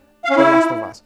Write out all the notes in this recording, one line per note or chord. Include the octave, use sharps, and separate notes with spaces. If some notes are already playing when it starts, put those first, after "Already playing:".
F5
C#4
E4